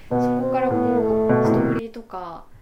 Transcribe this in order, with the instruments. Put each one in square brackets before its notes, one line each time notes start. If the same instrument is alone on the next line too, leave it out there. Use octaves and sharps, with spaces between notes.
[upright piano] B2 [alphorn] B3
[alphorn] C4
[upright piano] A2 [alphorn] B3
[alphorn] A3
[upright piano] B2
A2 C3